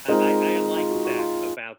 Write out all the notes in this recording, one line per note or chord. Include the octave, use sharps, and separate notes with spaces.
G#3 C4 D#4 F4 A#4
F4
F#4
F#4
F4